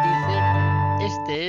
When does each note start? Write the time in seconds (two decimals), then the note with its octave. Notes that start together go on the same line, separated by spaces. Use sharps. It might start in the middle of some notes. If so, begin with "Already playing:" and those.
Already playing: D3 A5
0.13 B5
0.22 G2
0.33 A5
0.53 D3 A5